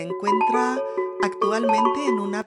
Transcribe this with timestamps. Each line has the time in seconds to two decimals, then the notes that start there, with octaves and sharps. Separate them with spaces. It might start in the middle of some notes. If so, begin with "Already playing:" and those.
Already playing: C#5
0.10 F#4
0.27 F#4 B5
0.41 A5
0.54 A4 G#5
0.77 C#5
0.98 F#4
1.20 F#4
1.41 A4 C#6
1.63 C#5
1.69 A5
1.78 B5
1.85 F#4 C#6
2.07 F#4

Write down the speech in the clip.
encuentra actualmente en una